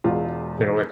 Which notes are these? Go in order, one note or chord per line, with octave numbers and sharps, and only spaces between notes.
E1 E2 B2 G#3 F4
E2 B2 G#3